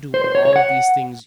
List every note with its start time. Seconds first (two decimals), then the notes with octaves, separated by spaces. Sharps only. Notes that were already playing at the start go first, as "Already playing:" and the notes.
0.14 C5
0.24 C5
0.35 C#5
0.45 C#5
0.56 F#5